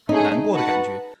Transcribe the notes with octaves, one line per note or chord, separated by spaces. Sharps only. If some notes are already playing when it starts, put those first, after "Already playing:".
A3 C#4 D#4 G#4
D#4
F#4 B4 F#5 A5